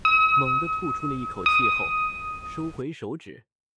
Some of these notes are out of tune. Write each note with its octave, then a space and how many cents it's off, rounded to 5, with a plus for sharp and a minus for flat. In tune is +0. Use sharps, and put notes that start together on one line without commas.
D#6 +45
D#6 +10